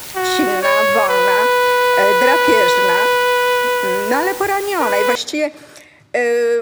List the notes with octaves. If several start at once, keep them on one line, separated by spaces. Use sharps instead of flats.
F#4
C#5
B4
B4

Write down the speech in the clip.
silna, wolna, e, drapieżna, no ale poraniona. I właściwie